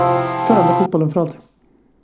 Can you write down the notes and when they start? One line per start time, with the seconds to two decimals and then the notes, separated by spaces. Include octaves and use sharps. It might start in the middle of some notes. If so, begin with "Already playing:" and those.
Already playing: C3 F3 C4 E4
0.49 C3 F3 C4 E4